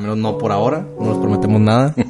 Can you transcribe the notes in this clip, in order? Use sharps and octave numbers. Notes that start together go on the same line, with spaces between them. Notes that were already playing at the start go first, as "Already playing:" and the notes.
D3 B4
F#2 C#3 F#3 F#4 A#4 C5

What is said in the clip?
menos no por ahora, no les prometemos nada.